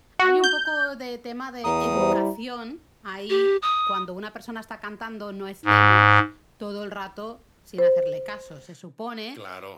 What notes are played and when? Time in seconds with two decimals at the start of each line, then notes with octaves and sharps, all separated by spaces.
0.19 F#4
0.44 G6
1.64 E2 A#5 D#6
1.94 G3 E4 C5
3.30 G4
3.62 D#6
5.65 G#2
7.78 C5